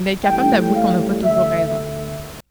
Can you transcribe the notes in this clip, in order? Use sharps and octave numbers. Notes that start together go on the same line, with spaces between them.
A1 A2 G3 G5
F5
D2 D3 A3 E5